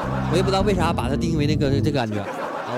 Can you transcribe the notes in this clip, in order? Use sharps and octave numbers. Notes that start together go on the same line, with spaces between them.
C2
B1 F#2 B2 A3
C#2 A#2
C2 G#2
E2 G#2 B2 E3